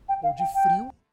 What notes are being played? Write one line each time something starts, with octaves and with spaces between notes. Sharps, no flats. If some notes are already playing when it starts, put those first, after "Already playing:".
G5
F5
G5
G5